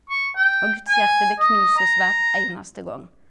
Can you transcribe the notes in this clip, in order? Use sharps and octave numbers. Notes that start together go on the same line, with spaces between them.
C#6
G5
G#5
D#5
A#5